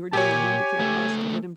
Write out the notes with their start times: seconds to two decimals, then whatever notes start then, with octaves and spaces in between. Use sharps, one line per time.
0.13 A#2 G4 C#5 G#5
0.80 C#2 A3